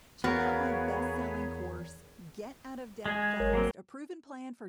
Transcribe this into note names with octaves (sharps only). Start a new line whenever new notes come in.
E2 B3 F#4 G#4 A#4 C#5 F5
G#3 G#4 G#5
G#1 A#4 C#5
F#3 A#3 C4